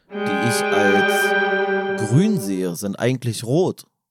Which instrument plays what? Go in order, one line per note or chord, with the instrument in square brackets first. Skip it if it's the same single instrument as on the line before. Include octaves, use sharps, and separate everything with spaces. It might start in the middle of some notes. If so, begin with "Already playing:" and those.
[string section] G3 [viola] G#3 G5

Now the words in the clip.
die ich als grün sehe, sind eigentlich rot,